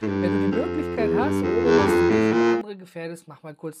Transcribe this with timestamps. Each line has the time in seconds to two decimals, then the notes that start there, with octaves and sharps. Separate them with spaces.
0.02 A2
0.07 G2
0.51 F2
0.96 E2
1.20 G2
1.42 F2
1.64 E2
1.78 G2
1.86 F2
2.10 A2
2.32 A#2